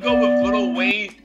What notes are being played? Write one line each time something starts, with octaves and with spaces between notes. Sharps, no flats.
B3 D5
B3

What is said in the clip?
go with Lil Wayne